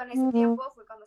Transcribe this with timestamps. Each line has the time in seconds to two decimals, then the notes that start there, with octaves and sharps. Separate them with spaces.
0.13 C4
0.32 A#3